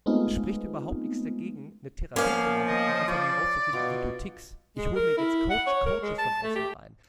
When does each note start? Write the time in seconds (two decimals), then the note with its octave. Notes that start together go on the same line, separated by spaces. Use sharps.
0.06 G#3 A3 B3 C4 D#4 F4
2.16 F3 A#3 B3 C#4 F5
2.67 D#5
3.08 F4 D5
3.73 B2 F4
4.77 G#3
4.95 A#4
5.18 E4
5.50 F#5
5.67 C#5
5.86 A#4
6.02 G#3
6.18 A5
6.43 A3
6.55 G4